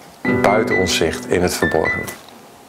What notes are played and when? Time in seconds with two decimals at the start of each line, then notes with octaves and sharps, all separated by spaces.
0.25 B2 G3 B3 B6
0.47 C7
0.71 B6
1.62 A6
1.85 B6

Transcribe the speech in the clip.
buiten ons zicht, in het verborgene.